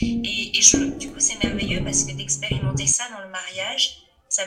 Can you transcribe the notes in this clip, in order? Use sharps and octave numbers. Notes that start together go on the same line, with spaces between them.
A#3
C#4
A#3
G#3
G3
F3
C#3
C3
C3
C#3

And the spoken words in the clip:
Et, et, je, du coup, c'est merveilleux parce que d'expérimenter ça dans le mariage, ça